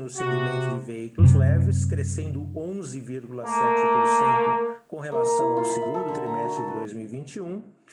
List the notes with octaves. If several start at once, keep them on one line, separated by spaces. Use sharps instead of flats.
C3 F#4
F#2 C3
A3 A#3
A#3
A#5
E4
F4
B5
E5
A4
D3
A#5
F#4
A4
B4